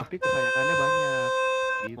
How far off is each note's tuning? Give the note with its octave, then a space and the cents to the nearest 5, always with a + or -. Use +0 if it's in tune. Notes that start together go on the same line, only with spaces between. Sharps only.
C5 -5